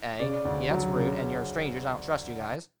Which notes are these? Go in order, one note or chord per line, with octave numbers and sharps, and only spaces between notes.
C#3 D5
D2
F#3
C#3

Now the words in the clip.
A, B, that's rude, and you're strangers. I don't trust you guys.